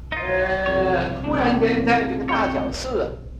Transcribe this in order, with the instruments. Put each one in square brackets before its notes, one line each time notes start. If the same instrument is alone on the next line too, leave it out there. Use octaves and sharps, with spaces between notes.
[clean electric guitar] D#4 F4 [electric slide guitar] D#5
[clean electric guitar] C2 C#5 [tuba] F2
[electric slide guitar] F#2 C3 D4 [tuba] A2
[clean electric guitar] C#5 G5